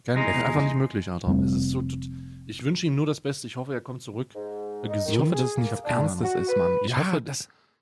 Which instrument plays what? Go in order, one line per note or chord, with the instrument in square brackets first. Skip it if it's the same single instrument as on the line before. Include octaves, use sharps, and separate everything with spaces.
[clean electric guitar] E2 G#3 D#4
[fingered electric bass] F1 G3 A3 C4
[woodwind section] G#2
D#4
D#3
G#4
A#3
D4
F#4
B4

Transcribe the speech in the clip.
Kein, einfach nicht möglich, Alter. Es ist so. Ich wünsche ihm nur das Beste. Ich hoffe, er kommt zurück. Gesund. Ich hoffe, dass es nichts Ahnung. Ernstes ist, Mann. Ich ja, hoffe, das.